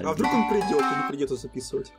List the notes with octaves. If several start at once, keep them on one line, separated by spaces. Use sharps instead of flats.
D4 F#5 B5 C#6
G#5
C4 F#4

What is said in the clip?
А вдруг он придет и не придется записывать?